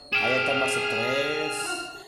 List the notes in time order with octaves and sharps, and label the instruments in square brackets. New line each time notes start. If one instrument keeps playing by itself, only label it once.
[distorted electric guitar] G#4 G5 [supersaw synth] F6 [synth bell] E7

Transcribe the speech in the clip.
ayah tambah stres.